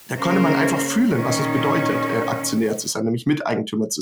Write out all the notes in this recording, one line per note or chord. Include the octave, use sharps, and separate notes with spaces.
C#3 A#3 C#4 A#4 C5
A#2 D#3 C#4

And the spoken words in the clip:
Da konnte man einfach fühlen, was es bedeutet, äh, Aktionär zu sein, nämlich Miteigentümer zu